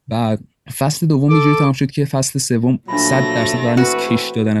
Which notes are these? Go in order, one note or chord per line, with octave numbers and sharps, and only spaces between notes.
A4 D6
A#2 F3 F#3 A3 D4 B5 A#6
E3 A3 C4 F#4 B4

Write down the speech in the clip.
بعد فصل دوم یه جوری تمام شد که فصل سوم 100 درصد قرار نیست کش دادن